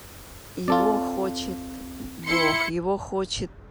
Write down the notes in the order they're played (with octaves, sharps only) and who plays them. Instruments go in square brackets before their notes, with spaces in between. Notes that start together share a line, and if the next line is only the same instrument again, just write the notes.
[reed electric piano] C4 [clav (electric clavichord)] F4 A4 D5
[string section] E4 C6 C#7